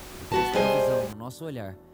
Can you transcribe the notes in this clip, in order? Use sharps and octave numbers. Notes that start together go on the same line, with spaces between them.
B3 F#4 A5
G3 G#3 G#4 C5 G#5